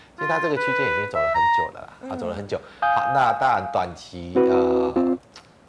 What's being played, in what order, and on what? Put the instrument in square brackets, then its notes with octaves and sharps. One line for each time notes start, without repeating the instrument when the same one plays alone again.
[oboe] F4
B4
E5
A#5
[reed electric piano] F5 G#5 D#6 G6
C4 E4 F#4 B4
C4 F4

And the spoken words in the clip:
其实它这个区间已经走了很久了啦，啊，走了很久。好，那当然短期呃，